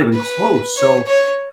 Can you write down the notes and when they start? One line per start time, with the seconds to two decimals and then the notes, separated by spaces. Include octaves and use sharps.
0.14 B4
0.76 C#5
1.06 C#5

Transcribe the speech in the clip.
even close. So